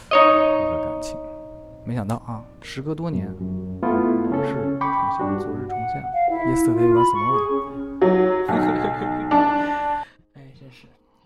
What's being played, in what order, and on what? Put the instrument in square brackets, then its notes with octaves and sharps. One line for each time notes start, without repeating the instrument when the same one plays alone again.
[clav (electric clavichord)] D#4 C#5 D#5
[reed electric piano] F#2
F#2
A3 B3 E4 F4 A4
C#3 C#4 A4
G5 B5 C#6 D6
G2 D4 F#4
[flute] F#5
F5
E4
F4
B5
C#6
G#4
C#4
[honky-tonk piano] F#3
B1
D4